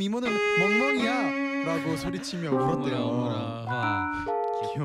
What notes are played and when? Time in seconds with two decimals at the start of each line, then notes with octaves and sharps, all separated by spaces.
0.25 G#4
1.00 C#4
2.52 B3 C4 D4 G4
3.67 F#5 B5 F#6
3.83 D4 A#5 E6 F#6 D7
4.26 G#4 A#4 F5 A5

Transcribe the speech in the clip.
이모는 멍멍이야라고 소리치며 울었대요. 어머나, 어머나. 와 귀엽다.